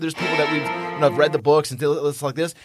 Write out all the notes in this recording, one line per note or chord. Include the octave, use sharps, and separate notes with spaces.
C4 E4 A4 A#4
F3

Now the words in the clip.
There's people that we've, you know, have read the books and lists like this.